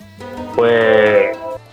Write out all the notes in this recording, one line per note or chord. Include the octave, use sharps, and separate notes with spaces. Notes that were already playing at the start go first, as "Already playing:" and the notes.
B3
D#4
E4
D#4
C4
E4
E4
E4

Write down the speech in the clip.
pues